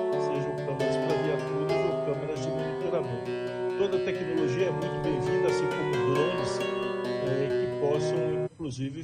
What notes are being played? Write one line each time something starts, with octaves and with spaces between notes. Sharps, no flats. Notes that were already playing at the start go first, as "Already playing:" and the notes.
Already playing: F#3 A3
D3
D3
D3
C3 A4
D#3
G#4
D#3
G4
D#3
C3 G#4
C3
D#3
C3
B3
F#3
B2
B2
F#3
B2
B2
F#3
A#3
D3
D3
F#3
D3 A4
D3 A#4
F#3 B4
A#3 C5
B2 C#5
G3
G3 C#5
B3
B2
B2
B2
B3
D#3
D#3